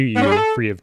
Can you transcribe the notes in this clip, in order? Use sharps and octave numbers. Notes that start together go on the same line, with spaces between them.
B3
C#4
G3
G#4
A4